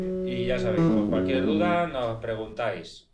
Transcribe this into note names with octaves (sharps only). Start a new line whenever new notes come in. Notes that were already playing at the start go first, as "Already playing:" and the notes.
Already playing: F#3
E3
A2
G#2
E2
F#2
F#2
A2
G#2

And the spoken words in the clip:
bien. Y ya sabéis, por cualquier duda nos preguntáis.